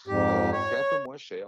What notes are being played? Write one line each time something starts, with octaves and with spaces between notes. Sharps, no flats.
F2 G#2 G4
C#5